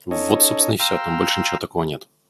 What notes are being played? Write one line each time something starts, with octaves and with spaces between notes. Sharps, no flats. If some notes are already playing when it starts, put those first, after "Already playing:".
C#4 D#4 A4 C#5 D#5
F5 G5 A#5 C6 E6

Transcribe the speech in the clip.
Вот, собственно, и все, там больше ничего такого нет.